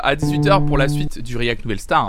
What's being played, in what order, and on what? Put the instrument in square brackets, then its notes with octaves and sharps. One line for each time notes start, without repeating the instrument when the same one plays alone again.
[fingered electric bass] D3